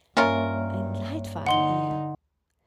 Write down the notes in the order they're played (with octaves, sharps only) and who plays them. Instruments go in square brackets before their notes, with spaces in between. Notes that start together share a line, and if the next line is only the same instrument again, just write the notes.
[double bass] G2 [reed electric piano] A#3 C#5 E5 [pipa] C#4 F4 A#4
[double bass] D3 D#4 [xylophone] F#5 C6 G7